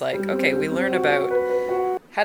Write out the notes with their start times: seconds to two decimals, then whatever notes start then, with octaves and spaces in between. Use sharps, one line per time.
0.13 G3
0.33 C4
0.52 G3
0.72 C4
0.92 F#4
1.11 F#4
1.31 B4
1.49 B4
1.69 F#4